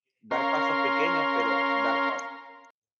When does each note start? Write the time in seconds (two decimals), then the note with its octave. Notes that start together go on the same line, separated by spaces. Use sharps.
0.31 C#4 A#4 F5 C6